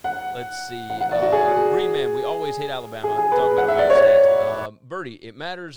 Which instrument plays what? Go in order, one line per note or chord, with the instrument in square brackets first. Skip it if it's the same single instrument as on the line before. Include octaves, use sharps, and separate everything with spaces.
[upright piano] F#5
F#5
F#5
D5
F#4
G#4
G#4
G#4
B4
F#5
E5
D5
C#5